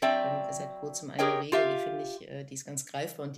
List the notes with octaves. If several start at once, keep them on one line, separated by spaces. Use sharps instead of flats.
F#3 C4 D5 E5 G5
G4 G#4 A#4 C#5 D#5 G5
F4 G4 E5 F5